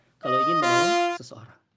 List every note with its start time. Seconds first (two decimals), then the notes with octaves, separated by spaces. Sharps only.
0.23 D#5
0.61 F4